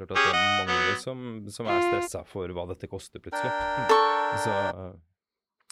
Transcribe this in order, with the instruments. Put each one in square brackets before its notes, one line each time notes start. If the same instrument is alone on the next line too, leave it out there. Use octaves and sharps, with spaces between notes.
[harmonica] C#4 G4 G#4
D#5 F#5
F#3 B3
[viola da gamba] F4
[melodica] D4 A#4 G5
[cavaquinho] A4 C#6